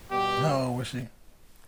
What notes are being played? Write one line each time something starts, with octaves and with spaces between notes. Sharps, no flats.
B2 G3 B3 G4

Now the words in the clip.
How old was she?